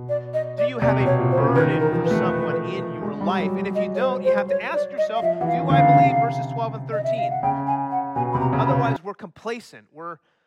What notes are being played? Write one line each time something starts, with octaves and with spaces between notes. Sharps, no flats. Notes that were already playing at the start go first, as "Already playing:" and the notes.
Already playing: B2
D5
D#5
D5
C3 D5
B2
C#5
A#2
C5
C#3
D#3 B4
E3 A#4
F3
B4
A3
A3
G#3
G3
F#3
F#3
D#5
C#5
C5
C5
C#5
D5
D#5
F5
F3 E5
E3 F#5
F5
D#3
D3 F5
C#3
C3
D#5
E5
F5
F#5
C#3 G5
G#5
F#5
B2 G#5
C3 B5
A#5
C#3 A#5
B5
C#3